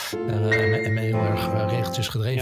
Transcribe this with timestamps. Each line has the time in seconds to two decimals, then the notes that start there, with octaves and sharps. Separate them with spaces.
0.13 A2 F4 A4
0.52 A#6 C7
1.13 G2 E3 F3 C4